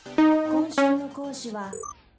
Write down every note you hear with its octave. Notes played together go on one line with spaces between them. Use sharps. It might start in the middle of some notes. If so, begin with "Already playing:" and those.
D#4
C#4